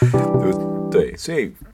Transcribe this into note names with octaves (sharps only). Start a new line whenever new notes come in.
B2
C3 E3 G3 D4 G4
C3